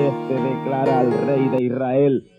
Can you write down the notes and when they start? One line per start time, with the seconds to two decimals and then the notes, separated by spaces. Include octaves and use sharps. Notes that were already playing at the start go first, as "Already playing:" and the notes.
Already playing: D#3 A#3 F4 A#4
0.35 D#3 A#3
0.85 D#3 A#3 F4 A#4
1.11 G#4
1.35 D#3 A#3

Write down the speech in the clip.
éste declara al rey de Israel